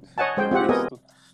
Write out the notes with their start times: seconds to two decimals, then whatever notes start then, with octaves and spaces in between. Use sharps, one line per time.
0.18 C#5 D#5 F#5 G#5 A5
0.37 G#3 C5 G5
0.51 C4 F4 G4 F#5
0.69 B3 G#4 A#4 D#5 F#5 G#5